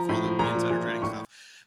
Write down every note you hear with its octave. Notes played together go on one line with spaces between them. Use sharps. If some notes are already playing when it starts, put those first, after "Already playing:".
Already playing: F3 A#5
A2
F3
A#2 A#5
F3
A#2
F3
A2 C#6